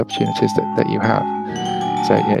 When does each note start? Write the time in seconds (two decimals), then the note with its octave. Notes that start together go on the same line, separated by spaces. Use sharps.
0.11 C#4 G5
0.26 G#3 A5
0.42 G#3
0.57 F#4
0.73 C#4
0.88 G#3
1.04 G#3 G#5
1.19 F#4
1.35 A3
1.50 F#3
1.56 F#5
1.65 F#4 G5
1.81 D4 G#5
1.96 A3 A5
2.12 F#3
2.17 G#5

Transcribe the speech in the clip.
opportunities that, that you have. So yeah,